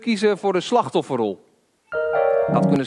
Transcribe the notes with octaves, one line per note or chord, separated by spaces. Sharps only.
A#4 D#5 F6
A#4 C#5 D5 E5 F5 G5
D#3 F#3 G3 C#4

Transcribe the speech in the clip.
kiezen voor de slachtofferrol. Ik had kunnen